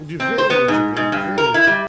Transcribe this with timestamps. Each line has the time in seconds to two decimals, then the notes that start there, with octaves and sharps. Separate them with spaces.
0.20 C4
0.38 C5
0.50 B3
0.68 G#2
0.96 G#2
1.12 G2
1.38 A#4
1.54 E4
1.67 G3